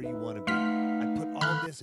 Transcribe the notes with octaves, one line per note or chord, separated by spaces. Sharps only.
D#4 B4 E5
A3 D#4 F5 F#5 C6 F6 B6
D3 D#3 B5 F6 F#6